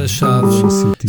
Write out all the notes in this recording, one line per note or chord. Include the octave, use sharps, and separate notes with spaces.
G3 D#6
G3
G3